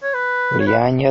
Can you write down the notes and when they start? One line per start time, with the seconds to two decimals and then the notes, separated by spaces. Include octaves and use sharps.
0.03 C#5
0.14 B4
0.60 C#5
0.67 B4